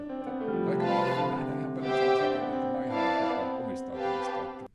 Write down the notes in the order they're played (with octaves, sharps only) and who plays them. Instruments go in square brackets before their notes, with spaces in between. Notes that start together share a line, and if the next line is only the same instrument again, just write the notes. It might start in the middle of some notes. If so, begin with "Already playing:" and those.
Already playing: [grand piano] D4
C4
C4
B3
A3
G3
F3
C3
[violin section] C4 F4 B4 F5 A5
[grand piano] C3
D3
C3
D3
[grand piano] B3 [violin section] G4 C5 E5 G5
[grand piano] B3
D4
C4
B3
C4
[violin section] E4 B4 D5 F5 A5
[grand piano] B3
C4
[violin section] G4 B4 F5 A5